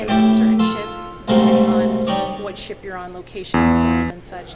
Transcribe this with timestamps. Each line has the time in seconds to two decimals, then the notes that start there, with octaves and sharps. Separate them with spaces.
0.08 A2 E4 G4 D6
0.59 F4 A4
1.28 B1 G#2 C3 A3 A#3
2.07 G3 D#4 C#5 D5
3.54 E2